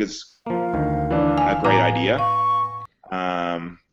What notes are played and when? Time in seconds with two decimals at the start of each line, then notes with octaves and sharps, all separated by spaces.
0.46 F3 A#3 F5
0.74 D2 D#3
1.11 E3 D4
1.38 G#5
1.64 A2 B3 E4 G#5 A#5 D6
2.19 F5 C#6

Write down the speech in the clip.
it's a great idea. Um,